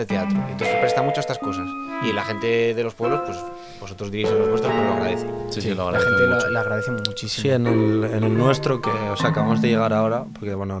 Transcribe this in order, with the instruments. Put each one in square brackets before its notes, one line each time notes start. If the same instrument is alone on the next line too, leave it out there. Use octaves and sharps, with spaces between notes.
[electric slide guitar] G3
C3
A4 B4 D5 D#5 F5
[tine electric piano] C#4 [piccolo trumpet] D#6
[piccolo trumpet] E4
[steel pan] F4 C5 E6
[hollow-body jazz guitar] F#3 G#3 A3 [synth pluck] A4 [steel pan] B4
[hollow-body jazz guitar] A#2 G#3 [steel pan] G4 E5 A#5
[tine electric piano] B4 F6
[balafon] C#4 E4 F4 G4 C5
C4 F4 G4
D3 G#4 D#5 C6
F#3 G#3 A#4 G5 A#5 D6
D#3 E3 F#3 C4 C#4 C#6
A3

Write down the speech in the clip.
de teatro. Y entonces se presta mucho a estas cosas. Y la gente de los pueblos, pues vosotros diréis en los vuestros, pero lo agradece. Sí, Sí, sí, lo la agradecen gente lo- mucho. le agradece muchísimo. Sí, en el, en el nuestro, que o sea, acabamos de llegar ahora, porque bueno,